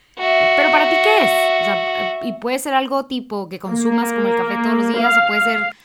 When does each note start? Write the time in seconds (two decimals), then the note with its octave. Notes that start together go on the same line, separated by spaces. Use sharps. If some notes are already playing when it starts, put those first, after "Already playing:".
0.18 F#4 E5
3.69 A#3
4.98 F5